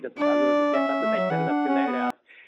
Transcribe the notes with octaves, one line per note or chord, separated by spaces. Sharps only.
D4 D5
C#4 E5
C#4
A3
F#3
E3 F#5
D4
C#4
B3